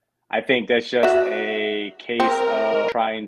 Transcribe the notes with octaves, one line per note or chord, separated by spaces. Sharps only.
F#4 E5
C4 A#4